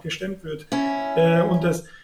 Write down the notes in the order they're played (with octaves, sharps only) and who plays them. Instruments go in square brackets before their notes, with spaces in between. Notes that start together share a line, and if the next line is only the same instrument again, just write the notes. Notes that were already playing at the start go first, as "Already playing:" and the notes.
[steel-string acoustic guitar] C#4 E4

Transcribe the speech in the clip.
gestemmt wird. Äh, und das